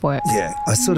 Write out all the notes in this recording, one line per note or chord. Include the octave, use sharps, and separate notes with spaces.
G#5
B3